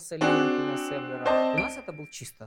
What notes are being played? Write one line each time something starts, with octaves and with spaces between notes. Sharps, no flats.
C4 D4 F#4 G#4
C4 C5 D5 D#5 A5
D7